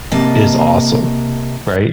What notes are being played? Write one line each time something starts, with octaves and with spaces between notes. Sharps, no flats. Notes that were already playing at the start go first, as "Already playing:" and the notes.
C3 A#3 D#5 A5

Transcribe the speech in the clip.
is awesome right?